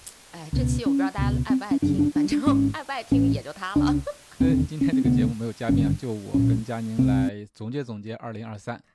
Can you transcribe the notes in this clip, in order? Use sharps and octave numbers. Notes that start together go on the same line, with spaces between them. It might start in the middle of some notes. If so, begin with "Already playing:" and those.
C#2 B2
C#4
C#2 B2
C4
C#4
G1 F#2 C#3 D4
D4
D4
D4
G#1 G#2 C#4
A1 A2 C#4
C#2 C#3 D4
E1 D#2 D3 C4
C#4
C4
D2 C3 B3
G#1 G2 D3 C#4
B1 A#2 C#4
C2 C3 C4